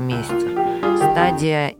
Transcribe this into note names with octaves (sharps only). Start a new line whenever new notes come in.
C#2
A#3 F4
F3
G4
A#2
G3 F4 G#4
D#3 G4
F2 G4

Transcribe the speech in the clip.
месяцев. Стадия